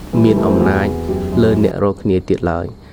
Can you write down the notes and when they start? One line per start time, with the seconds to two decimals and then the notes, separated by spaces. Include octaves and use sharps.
0.13 E3 G3
0.25 G3
0.37 E3 A3
0.50 C4
0.61 E2 F#4
0.85 E2
1.09 F#2 G4
1.32 F#2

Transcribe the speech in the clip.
មានអំណាចលើអ្នករាល់គ្នាទៀតឡើយ